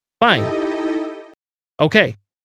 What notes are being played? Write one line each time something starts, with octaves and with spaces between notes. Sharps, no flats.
D#4 E4 G4 A4 D#5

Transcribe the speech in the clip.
fine. Okay,